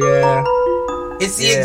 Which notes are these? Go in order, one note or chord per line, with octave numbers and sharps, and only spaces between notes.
B4 D6
D4 A#5
B4 B5
F4
D4 D#6
D4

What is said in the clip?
Yeah. It's the Yeah.